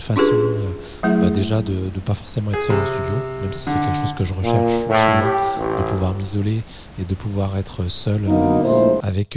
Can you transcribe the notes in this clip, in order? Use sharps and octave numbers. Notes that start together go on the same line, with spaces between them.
C#4 D4 F4 G4 G#4 B4
F#3 A3 E4 G#4 E5
G#4
C3
D3
A#2
A2
G4
A1
D3 F#3 A#3 B3 D#4
A#1 A#2 G#3 A3 E4 C5